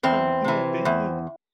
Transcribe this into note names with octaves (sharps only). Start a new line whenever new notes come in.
E2 C4
C3 E3
E2